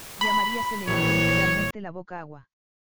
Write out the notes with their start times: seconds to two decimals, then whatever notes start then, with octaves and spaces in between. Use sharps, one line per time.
0.21 B5
0.88 A#1 E3 C#5